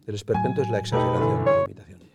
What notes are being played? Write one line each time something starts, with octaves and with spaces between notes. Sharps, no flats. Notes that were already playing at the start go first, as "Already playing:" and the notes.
A2 F#3 G#5
B2 A3 D#4 G4 A4 B4
G1 D3 E3
C#5